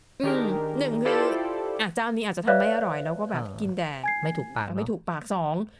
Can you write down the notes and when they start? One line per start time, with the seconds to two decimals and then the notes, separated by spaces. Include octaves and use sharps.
0.24 D#3 D4 G4 G#4 A#4
1.05 E4 F4 G4 A4 C5 D5
2.47 B4 C#5 D5 E5 F5 F#6
4.04 G#5 G#6 C7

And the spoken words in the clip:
อืมหนึ่งคืออะเจ้านี้อาจจะทำไม่อร่อยแล้วก็แบบเออกินแต่ไม่ถูกปากเนอะไม่ถูกปากสอง